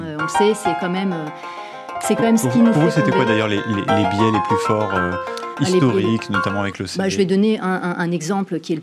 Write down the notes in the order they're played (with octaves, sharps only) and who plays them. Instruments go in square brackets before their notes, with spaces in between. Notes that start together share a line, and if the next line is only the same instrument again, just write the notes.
[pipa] F3 [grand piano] C#6 F6
[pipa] G#3 [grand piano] G5 A#5
[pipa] C4
[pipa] F3 [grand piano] F5 G#5
[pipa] F3
G#3
C4
F3
F3
G#3
C4
F3
[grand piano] F5
[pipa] F3 [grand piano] E5 G5
[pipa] G#3 [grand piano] C5
[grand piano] A#4
[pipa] C4
[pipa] F3 [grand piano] C5
[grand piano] C#5
[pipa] A#4 [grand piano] C5 E5
[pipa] A#3 [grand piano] C5 E5
[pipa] F4 [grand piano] C5
[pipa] F3 [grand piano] A#4
[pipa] A#4 [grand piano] C5
[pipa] A#3
F4
F3
[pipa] A#4 [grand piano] E5 G5
[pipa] A#3 [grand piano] F5 G#5
[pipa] F4 [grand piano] A#5 C#6
[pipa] F3 [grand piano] G#5 C6
[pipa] A#4 [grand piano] A#5 C#6
[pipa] A#3 [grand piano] C6 E6
[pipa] F4
[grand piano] F6
[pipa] F3 [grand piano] E6 G6
[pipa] C5
A#3
F4
F3
C5
A#3
F4
F3
[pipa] C5 [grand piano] C#6 F6
[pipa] A#3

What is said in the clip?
Mm. On le sait, c'est quand même. Euh, c'est quand même ce qui nous pour vous, c'était quoi d'ailleurs les, les, biais les plus forts euh, bah, historiques, notamment avec le CV bah, Je vais donner un, exemple qui est, le